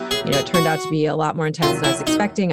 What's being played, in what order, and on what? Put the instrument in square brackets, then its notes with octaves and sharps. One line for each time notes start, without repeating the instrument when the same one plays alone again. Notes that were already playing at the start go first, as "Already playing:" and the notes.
Already playing: [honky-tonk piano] F#3 B3 E4 G4
[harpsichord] G#4
G#4
F#4
[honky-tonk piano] E2 C3 D#3 F#3 [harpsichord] F4
[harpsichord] E4
D#4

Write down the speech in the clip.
you know, it turned out to be a lot more intense than I was expecting.